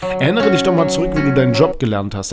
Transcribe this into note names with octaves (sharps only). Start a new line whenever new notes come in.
F#3
C#4 F#4
F#3
C#4 F#4
F#3